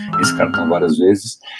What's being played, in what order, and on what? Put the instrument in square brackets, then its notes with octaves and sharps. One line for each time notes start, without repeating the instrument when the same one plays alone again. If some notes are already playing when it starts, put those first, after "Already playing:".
Already playing: [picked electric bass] G#3
[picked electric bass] E3 [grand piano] E6
[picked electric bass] C4 [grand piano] F6
[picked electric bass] G2
[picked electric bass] G#3 [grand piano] F6
[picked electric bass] E3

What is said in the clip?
esse cartão várias vezes.